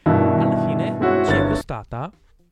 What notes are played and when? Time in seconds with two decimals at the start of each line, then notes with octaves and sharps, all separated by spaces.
0.06 G2 B2 D#3 E3 E4
1.00 G#3 C4 E4 F#4 C#5
1.28 G1 C#5 A6